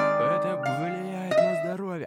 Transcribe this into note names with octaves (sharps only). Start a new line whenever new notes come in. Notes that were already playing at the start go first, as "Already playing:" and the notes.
Already playing: D#3 G#3 C4 D5
F5
D#5
E5